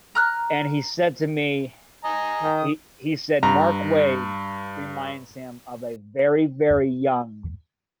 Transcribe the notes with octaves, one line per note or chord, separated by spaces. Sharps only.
A#5 F6 F#6
D#5 G#5 A#5
D#3
D#6
G2 A#5